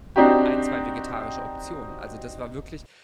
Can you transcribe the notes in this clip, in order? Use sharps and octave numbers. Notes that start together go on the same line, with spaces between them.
C4 D4 D#4 F#4 G4